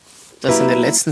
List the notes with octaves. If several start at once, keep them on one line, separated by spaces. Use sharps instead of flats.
F#3 A#3 E4 G4 B4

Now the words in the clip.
Das in der letzten